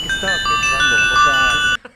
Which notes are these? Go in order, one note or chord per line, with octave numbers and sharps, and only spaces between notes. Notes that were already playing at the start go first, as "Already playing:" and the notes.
Already playing: F#7
G6
A6
D6
E7
F#6
E7
D6
F#7
F#6